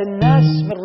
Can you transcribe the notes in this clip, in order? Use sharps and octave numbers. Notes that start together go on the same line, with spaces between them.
D#3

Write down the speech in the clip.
الناس من